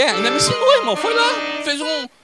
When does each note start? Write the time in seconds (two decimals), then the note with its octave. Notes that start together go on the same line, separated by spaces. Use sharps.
0.12 G3 D4 A4
0.47 D#5 C6
0.95 D4 D#4
1.82 B4